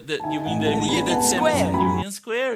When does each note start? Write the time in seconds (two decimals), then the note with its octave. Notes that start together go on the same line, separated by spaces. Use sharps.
0.20 A5
0.24 D#4 E5 G#5
0.46 A1 D#5 F#5
0.67 G#3 F#5 A5
0.88 B3 G#5 B5
1.10 B3 F#5 A5
1.32 B3 E5 G#5
1.53 F#2
1.74 F#3 G#5 B5